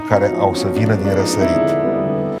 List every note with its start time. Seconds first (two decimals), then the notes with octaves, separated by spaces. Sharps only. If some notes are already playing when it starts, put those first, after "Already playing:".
Already playing: D#4
0.11 A#3 C#4 F#4
0.32 F3
0.54 A#3 C#4 F#4
0.76 F3 D4
0.98 G#3 B3
1.05 D4
1.19 F3 D#4
1.40 G#3 B3 E4
1.63 D3
1.84 G3 B3
2.06 D3